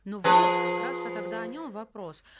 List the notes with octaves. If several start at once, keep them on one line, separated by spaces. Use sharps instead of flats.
F3 G#4 B4